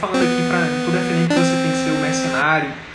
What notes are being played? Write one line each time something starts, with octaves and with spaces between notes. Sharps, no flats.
C4
B3
D4
C4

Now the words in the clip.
falando aqui para. Estou defendendo que você tem que ser o mercenário.